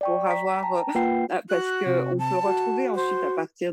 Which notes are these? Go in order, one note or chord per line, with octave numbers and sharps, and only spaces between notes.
D5 G5 C#6
A#5 B6
G5 A5 A#5
A#3 F4 B4 F#5 G5 C7
F#4 F#6
C3
A5
F#4
C5